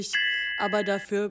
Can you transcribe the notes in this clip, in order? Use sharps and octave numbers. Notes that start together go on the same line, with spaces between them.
G#6 A6 B6 C7 E7 F#7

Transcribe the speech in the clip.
ich aber dafür